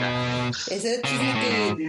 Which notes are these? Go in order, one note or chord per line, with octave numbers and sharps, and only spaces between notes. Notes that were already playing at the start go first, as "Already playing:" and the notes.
Already playing: B2
C#3
B2
A2
G#2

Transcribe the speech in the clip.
Ese chisme Y que...